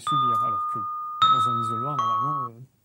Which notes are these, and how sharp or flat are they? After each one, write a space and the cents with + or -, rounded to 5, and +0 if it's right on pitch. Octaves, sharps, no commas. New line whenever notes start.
D#6 -30
E6 -40
C#6 +5